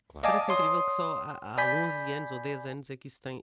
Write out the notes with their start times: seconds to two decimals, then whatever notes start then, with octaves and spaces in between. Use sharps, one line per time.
0.23 D5 D#5 F5 G#5 A5 D6
0.49 C#5 C6 D#6
1.58 D5 G#5 B5 G6 B6